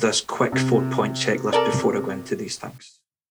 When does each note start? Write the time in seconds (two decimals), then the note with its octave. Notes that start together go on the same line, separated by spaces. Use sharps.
0.52 C3
1.53 A4 A#4 D5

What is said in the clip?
this quick four point checklist before I go into these things.